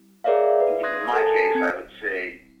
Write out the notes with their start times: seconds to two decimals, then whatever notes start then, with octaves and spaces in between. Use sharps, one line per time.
0.24 G#4 A#4 C#5 D5 E5 F5
0.60 B4
0.83 C6 D#6 F#6 G#6 A#6
1.13 A4 A#4 G#5 A5 A6
1.55 C4 G#6 C#7